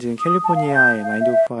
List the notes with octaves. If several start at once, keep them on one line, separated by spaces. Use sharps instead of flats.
D#6
A5
F5
G6
F5
E5